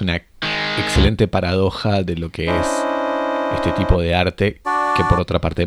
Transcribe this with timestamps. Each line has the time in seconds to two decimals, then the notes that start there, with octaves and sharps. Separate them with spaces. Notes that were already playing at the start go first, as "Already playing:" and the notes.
0.43 D#3 G#3
0.96 C#2
2.47 C#4 D4 E4 C5 D#5
4.66 D4 F#4 D5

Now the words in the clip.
una excelente paradoja de lo que es este tipo de arte que por otra parte